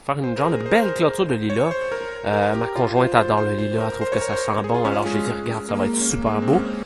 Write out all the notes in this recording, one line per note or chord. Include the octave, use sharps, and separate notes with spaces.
C5
A#4
G#4
C5
A#4
C5
C#5
C5
A#4
A#4
G4
F4
C5
C5
C5
C5
A#4
C5
C#5
A#4
C5
G#4
F4
C#4
G#3
G#3
A#3
A#3
C#4
A#3
G#3
A#3
C4
C#4